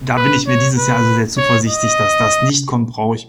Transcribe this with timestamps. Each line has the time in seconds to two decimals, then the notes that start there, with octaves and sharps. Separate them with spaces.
0.16 B4
0.47 C#5
0.78 B4
1.37 C#5
1.68 D#5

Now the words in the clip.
da bin ich mir dieses Jahr also sehr zuversichtlich, dass das nicht kommt, brauche ich